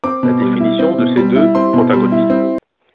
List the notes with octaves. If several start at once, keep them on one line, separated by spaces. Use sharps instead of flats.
C4 D6
B2
G3
E4
C4
B2
G3
E4
C4 C6
B2
G3
E4
C4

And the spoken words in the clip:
la définition de ces deux protagonistes.